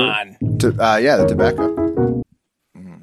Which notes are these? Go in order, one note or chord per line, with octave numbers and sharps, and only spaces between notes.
A#1 G#2 D#3
F#1 E2 D#3 G#3 A#4 C#5
F#4 A#4
E4 G#4
E4 G#4
C#2 B2 A#3 F#4 A#4